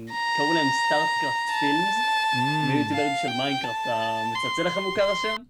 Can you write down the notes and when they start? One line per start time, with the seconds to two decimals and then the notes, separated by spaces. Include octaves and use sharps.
0.12 A#5
1.52 A5
2.93 F5
3.28 G5
3.64 A5
4.34 C6
5.05 C6